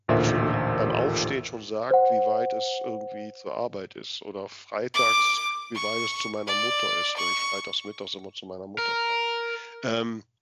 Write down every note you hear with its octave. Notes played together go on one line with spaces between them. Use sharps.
A1 D#2 A#2 D3 C5 E5
C5 F#5
D6
C#6
D5
C#6
A#4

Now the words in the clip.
bevor beim Aufstehen schon sagt, wie weit es irgendwie zur Arbeit ist oder freitags, wie weit es zu meiner Mutter ist, weil ich freitags mittags immer zu meiner Mutter fahre. Ähm,